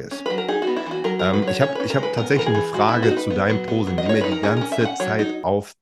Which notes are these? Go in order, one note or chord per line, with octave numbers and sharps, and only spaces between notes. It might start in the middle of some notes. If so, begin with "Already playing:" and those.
C#4
F#3 B4
A#4
D#4 G#4
B3 F#4
E4
E3 F#4
F#3 A#4
F#3 A#4
B4
F#3
C#5
C#4 C#5
C#4 B4
A#4
G#3 B4
B3 A#4
E3 A#4
G#4
E3
G#3 F#4
B3 E4
F#4
D#4
B4
B3
F#3
B3
F#3
D#5
D#4 C#5
D#4 B4
A#4
C#4 G#4
C#4 A#4
E5
C#4 F#5
F#3 C#5
D#4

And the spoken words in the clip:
ist. Ähm, ich habe ich hab tatsächlich eine Frage zu deinem Posing, die mir die ganze Zeit auf